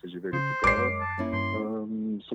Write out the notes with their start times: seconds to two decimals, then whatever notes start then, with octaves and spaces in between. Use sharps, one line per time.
0.33 C#3 C5
0.64 A#1 G#3 A#4 C#5 D6 C7
0.78 F#2
1.01 A5
1.18 A#3 C#4 E4
1.33 G2 C6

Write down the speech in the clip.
са живели тогава, са